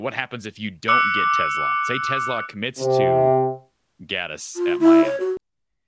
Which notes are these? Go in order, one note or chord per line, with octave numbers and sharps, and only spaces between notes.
D6 E6 F#6 C#7
C3
F4
E4
C#5
F#4